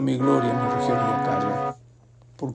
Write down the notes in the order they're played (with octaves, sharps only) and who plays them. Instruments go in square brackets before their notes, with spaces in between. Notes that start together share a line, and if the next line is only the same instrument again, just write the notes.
[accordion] C#3 B3